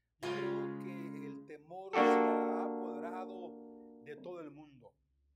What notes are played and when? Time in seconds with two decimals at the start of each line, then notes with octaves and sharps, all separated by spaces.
0.23 C#3 G#3 F4
1.93 A#3 D4 F#4 G4 A4